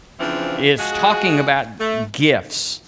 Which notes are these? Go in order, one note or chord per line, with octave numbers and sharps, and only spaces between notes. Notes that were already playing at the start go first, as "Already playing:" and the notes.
C#3 E3 F3 C4 D4
F3 G#3 F#4 G#4
A3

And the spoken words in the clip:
it's talking about gifts.